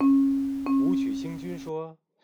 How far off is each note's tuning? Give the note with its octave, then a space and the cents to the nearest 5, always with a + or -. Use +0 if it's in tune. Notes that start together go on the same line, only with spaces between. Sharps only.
C#4 -20
C#4 -30